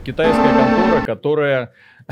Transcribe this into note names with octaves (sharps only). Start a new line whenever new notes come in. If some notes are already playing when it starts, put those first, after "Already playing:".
A3 A#3 C4 D4 G#4 A5